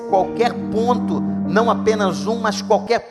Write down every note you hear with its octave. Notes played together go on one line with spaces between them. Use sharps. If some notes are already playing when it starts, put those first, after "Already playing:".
Already playing: A#3
D#3
D#3
G2
D#3
G2
D#3
D#3
G2
D4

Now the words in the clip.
qualquer ponto, não apenas um, mas qualquer